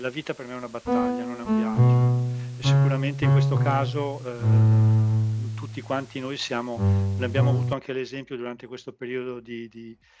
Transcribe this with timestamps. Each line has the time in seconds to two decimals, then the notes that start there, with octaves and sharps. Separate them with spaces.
0.87 B3
1.46 A3
1.76 B2
2.64 C#3
3.23 C#3
3.53 B2
4.41 A2
6.78 G2
7.37 B2